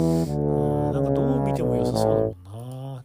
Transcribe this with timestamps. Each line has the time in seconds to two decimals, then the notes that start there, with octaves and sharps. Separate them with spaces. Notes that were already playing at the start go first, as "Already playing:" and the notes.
Already playing: E2 E3
0.25 D2 D3
0.93 C#2 C#3
1.58 B1 B2
1.91 A1 A2